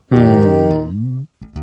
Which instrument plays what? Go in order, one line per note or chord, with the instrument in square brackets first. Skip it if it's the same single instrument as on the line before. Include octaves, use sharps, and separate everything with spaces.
[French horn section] D#3 [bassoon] G4